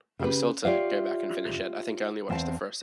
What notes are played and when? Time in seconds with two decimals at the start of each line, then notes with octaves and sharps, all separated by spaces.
0.19 C#3 G4 B4
0.65 F4 G4 C#5 D5 E5 F5
2.29 E2 C4 C5 F5 A5